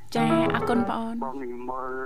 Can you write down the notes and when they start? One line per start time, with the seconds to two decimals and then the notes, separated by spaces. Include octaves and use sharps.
0.16 D#3
0.30 E4
0.46 E2
0.62 A4
0.75 G3